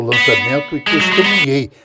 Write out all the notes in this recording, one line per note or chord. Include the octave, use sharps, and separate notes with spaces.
B3
G#3
F#3
G#3
B3